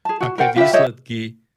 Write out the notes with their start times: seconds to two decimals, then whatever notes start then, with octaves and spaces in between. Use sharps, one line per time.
0.05 G#4 A5
0.20 F#4
0.38 A#4 C5 F#5 G5
0.56 F4 G4 B4 E5
0.73 G4 C#5 D#5 E5